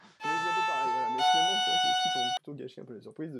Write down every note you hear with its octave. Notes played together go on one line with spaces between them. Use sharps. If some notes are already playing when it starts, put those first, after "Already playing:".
A4
F#5